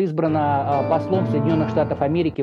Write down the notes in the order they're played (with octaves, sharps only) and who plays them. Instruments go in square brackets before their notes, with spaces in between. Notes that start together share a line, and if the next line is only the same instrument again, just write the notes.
[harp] A1 G#2 D#5
[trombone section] C3 B3 [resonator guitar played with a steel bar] D4 A4 D5
[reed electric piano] A#2 [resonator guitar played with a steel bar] C#3 E3 F3 [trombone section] A3
[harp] F2 [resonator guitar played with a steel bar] C3 B3 A#4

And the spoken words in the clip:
избрана а, послом Соединенных Штатов Америки